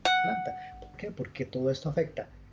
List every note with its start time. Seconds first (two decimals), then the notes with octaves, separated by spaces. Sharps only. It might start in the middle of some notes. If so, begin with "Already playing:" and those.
0.05 F#5